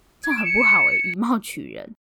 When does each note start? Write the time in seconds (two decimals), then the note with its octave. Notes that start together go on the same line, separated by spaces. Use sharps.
0.24 G#6
0.31 D7
0.38 E7
0.45 C#7